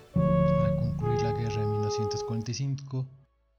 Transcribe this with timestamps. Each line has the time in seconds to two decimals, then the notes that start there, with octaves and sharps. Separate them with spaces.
0.16 D1 D2 F3 C#5
1.02 G#4
1.40 G#4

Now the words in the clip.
Al concluir la guerra en 1945,